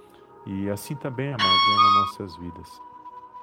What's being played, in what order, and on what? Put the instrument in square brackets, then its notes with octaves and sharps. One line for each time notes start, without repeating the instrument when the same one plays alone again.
[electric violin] C#6
[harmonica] D#6